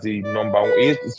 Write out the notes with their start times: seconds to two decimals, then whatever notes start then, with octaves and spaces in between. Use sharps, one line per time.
0.24 D5
0.63 B4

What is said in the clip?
the number one, it's